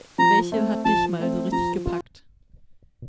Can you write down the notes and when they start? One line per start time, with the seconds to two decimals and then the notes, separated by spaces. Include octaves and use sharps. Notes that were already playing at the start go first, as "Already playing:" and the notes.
0.18 F3 A#5
0.52 A3 C4
0.85 F3 A5
1.19 A3 C4
1.52 F3 A#5
1.86 F4